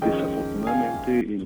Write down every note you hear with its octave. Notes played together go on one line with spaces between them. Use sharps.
F2 D#3 G#3 C#4 D#5 G5
F5 G#5